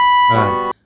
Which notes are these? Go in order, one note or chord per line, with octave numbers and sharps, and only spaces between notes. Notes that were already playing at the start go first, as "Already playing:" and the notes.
Already playing: B5
G3 B3 F#4